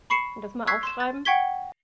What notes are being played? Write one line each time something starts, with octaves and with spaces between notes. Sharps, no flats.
B5 C#6 C7 C#7 E7
C#6 E6 F#6 G#6 B6 C7
C6 E7
A6
F#5 G5 C#6 G#6 B6 G7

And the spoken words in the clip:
Und das mal aufschreiben.